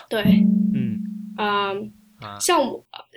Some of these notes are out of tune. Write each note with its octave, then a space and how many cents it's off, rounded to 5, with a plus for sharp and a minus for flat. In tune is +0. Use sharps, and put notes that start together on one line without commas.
F#3 +35 A3 -45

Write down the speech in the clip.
对。嗯。啊。像